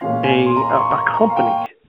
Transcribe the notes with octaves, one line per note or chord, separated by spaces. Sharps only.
A#2 G#3 C#4 F4 F5
G#5
C6
A#5
C6
C#6
C6
A#5
A#5
F5
G5